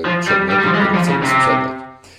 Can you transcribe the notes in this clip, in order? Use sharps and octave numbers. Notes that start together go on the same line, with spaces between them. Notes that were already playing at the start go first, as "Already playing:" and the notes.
F3
G3
G3
G3
F3
G#3
G3
F3
C#3
C3